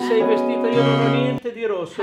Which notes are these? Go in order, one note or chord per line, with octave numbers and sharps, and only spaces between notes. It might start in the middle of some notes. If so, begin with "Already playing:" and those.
Already playing: B3 F#4
C#4 G#4 B4 D#5
C#3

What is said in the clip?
sei vestita, io non ho niente di rosso.